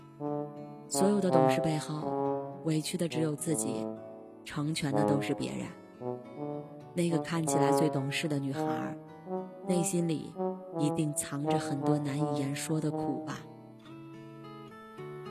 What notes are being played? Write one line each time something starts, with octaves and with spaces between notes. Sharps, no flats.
D3
C#3
C3
C#3
B2
A2
G#2
B2
D3
D3
C#3
D#3
F#3
G3
F#3
E3
D#3
D3
D3
D#3